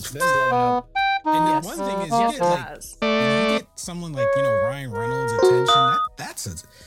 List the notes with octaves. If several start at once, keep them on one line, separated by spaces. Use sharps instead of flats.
C5
B3
G5
D#4
G3
A#3
F3
A3 D5
C#5
A#4
F#4 C5
F5 D#6 F#6